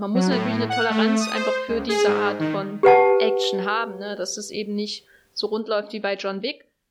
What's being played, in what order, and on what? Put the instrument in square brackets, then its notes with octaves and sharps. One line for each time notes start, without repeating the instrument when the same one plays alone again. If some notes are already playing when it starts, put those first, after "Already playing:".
[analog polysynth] F#3
A2
F#5
A3
D#6
C5
C#2
G#4
G#2
D#3
[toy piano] G4 B4 F#5 A5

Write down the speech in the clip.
Man muss natürlich eine Toleranz einfach für diese Art von Action haben, ne? dass es eben nicht so rund läuft wie bei John Wick,